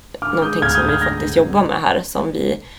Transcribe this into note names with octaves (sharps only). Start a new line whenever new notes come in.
D3 D6 F6
G#3 D#6 G6
D2 F6 G#6
D#6 G6
D2
F6 G#6
D3 G6 A#6
G#3
D2